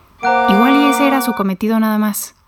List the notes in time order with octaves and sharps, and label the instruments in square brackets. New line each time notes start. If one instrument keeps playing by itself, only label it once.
[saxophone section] A#3 [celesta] C5 F#5 [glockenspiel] A#5 F#6 D7 [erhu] D6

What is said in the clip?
Igual y ese era su cometido nada más.